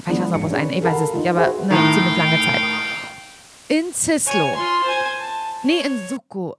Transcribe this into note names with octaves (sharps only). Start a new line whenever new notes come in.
E3 F3 G#3 B3 D4
B1 C#7
C#4 D4 G#4 B4
A4 A#4 F5 F#5 A5 B5
D#4 F4
F#4 G#4 B4 C5 E5 F5
A2 D#3 F5 G5
C#5 G#5
F4 C6
C5 G#5
A5
C#5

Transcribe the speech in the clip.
Vielleicht war es aber ein, ich weiß es nicht, aber eine ziemlich lange Zeit. In Zislo. Nee, in Suko.